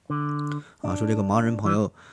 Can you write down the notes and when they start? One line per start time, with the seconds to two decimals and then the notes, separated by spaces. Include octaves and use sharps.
0.10 D3
0.84 D4
1.65 E3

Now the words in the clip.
啊，说这个盲人朋友